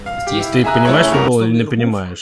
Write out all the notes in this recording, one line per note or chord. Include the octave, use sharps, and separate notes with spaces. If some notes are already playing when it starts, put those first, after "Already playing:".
F5
G4
E4
G#4 E5 G#5 A#5 D#6 F#6
A3 E4 G#4 C#5
C2 F2 G3 B3 A#4 F7